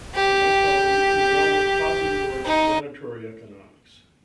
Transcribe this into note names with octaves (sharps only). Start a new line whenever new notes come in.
G4
D#4